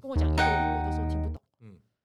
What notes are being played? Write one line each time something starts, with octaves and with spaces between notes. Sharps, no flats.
D#2
D#4 F#5 G5